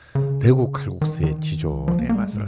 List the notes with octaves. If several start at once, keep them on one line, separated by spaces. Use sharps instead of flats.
C#3
D#3
D#3
F3
A#3
A#3
G3
G#3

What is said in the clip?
대구 칼국수의 지존의 맛을 음.